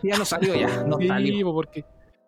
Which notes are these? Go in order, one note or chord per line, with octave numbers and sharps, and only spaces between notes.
B2 G3 B3 D4 F#4